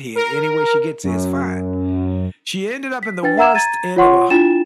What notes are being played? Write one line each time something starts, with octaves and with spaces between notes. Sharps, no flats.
A#4
F#2
B6
D4 B4 G5 A6
E5 F#5 A#5 E6 G#6 E7
A#5 G#6 A6 D#7
F4 C#5 F#5 C6 C#6
D4 E4 F4 G5 A6 E7